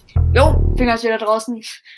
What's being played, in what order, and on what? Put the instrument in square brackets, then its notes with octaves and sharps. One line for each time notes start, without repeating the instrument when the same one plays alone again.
[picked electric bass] E1
[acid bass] D1